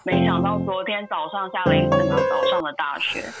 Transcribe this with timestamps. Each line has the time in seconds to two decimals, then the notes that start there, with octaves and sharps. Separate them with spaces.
0.12 F2 C3 F3 A3 C4 C5
1.66 F2 D3 G3 C4 E4 C5
1.92 C#5
2.12 B4
2.17 C5
2.43 C5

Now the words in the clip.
没想到昨天早上下了一整个早上的大雪。